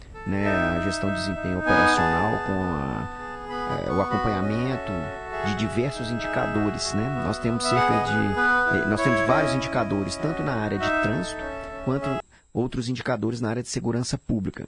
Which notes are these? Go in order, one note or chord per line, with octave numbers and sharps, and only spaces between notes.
A4
D#4 E5
D#4
D#4
D#4
B3 G#5
G#4 A5
B3
B3
B3
G#4
B3 B5
B5
B3
C#6
F#4 B5
C#4 D#5
A4 E5
F#4
G#4 E5
F#5
E5
G#4
D#4
G#4
F#4
F#4
B3
B3
E5
G#4 F#5
D#5
G#4 B4
B3 B4
E4
E4 C#5
C#4 D#5
E4
C#4
F#4
D#4
D#4 E5
A4
C#4
C#4
G#4 E5